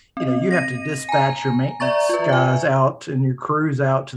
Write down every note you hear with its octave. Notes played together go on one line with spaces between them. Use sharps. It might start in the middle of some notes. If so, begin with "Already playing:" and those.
C4 D#5
A#6 D#7
G#5 A#5
D5 E5 A#5 C#6 A6
F4 B4
E5 G#5